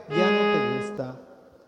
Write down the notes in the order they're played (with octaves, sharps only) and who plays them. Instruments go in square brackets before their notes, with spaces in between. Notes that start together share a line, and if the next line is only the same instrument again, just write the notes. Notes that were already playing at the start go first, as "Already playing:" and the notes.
[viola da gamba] G#3 G#4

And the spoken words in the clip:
ya no te gusta.